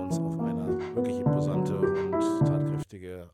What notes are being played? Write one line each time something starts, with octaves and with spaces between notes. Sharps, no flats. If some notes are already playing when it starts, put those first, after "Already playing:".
Already playing: C#4
E3
A#3
F#4
B3
D3
F#3
G4
E4
D3